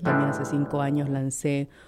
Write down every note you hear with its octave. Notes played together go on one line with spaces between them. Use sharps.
A2 D3 E3 G3 G#3 D4